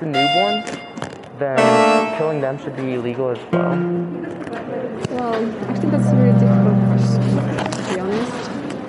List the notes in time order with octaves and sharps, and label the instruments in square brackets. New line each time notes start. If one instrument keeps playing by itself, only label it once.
[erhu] F5
[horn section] A3 A#3 D4 E5
[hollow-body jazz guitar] F3
[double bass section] B2 F3 G3 A#3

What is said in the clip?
the newborn, then killing them should be illegal as well? Well, I think that's a very difficult question, to be honest.